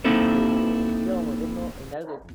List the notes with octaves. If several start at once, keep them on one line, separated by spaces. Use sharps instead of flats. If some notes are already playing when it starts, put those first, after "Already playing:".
A#3 C4 D#4 E4 A4 C5